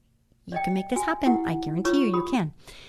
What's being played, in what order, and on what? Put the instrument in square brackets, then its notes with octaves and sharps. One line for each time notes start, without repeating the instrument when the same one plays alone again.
[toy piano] D5 D#5 G5
F#4 G#5
E4 G4 F#5
D#4 F4 B4 C#5 C#6
G4 B5 D#6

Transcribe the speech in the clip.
you can make this happen. I guarantee you, you can.